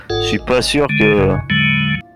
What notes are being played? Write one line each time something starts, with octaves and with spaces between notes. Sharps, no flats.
G1 G#2 F4 A4 F#5
G#1
D3 G#3
G#1 F#2 C#3
E2 A2 D3 F#3 G#3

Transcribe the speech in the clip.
je suis pas sûr que.